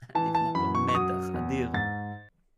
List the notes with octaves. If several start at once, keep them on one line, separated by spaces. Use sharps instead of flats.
E3 A5
A5
F#2 B5
C#6
C#6
F#3 D#6
E2
G#2 A6